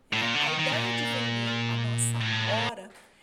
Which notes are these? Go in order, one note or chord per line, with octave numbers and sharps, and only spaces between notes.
A2
A#2
D3
D#3
D#3
A#2
A2